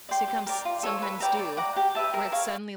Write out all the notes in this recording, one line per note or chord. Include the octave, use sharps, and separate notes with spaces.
D5 G5 C6
G4
A#4 D5
F4
A4 C#5
B4
D5 G5 A#5
D5
F#5 A#5 D6
G4
B4 E5 A5
A#4
C#5 F5